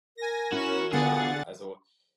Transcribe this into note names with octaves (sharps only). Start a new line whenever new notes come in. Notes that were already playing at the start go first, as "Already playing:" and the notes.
A#4 G#5 A#6
C#4 E4 F#4 E7
D3 B3 F4 F#4 G#4 F#5 A6